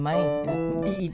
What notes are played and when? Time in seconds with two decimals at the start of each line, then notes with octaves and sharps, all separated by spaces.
0.12 D3 D5
0.47 E3 E5
0.82 D5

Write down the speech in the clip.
mãe. E,